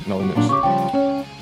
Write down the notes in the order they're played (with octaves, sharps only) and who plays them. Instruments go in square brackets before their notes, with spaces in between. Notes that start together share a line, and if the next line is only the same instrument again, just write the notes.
[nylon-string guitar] F#4 G4
A#2 F#3 D4
[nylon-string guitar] C#3 G4 [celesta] C#6 D6
[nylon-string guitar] C#3 F3 G3 [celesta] G5
[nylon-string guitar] C#4